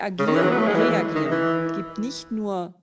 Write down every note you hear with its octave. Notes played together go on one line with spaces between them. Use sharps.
C#3
D#3
E3
F#3
B3
A3
G#3
E3
D#3
E3